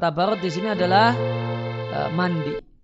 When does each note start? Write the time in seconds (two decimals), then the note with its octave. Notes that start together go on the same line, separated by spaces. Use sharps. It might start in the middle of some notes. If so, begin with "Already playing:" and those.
0.20 A4 C5
0.73 A#2